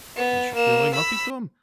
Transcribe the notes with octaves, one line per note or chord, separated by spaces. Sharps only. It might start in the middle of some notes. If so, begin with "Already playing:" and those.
B3
A#3 E7
B5 E6